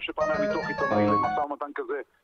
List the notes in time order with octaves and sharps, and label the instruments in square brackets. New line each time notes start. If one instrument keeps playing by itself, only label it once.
[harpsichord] D#5
G#3
A#4
A5
C#5
G#2
C#6
F#5